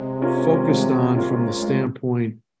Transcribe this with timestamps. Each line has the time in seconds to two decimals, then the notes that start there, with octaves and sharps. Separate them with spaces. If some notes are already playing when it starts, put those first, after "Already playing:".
Already playing: C3 G#3
0.22 C#4 F4 A#4
0.68 G#3
1.15 C#4 F4 A#4
1.62 G#3